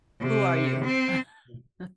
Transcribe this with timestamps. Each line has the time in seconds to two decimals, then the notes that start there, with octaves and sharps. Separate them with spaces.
0.21 C3
0.84 C4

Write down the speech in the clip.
Who are you?